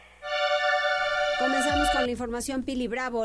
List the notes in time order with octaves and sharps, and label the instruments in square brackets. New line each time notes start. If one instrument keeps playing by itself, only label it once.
[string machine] D5 F#5 F6 F#6 A6